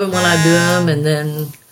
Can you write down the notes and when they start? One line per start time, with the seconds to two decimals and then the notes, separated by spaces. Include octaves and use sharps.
0.12 G#2 G#3
0.54 B2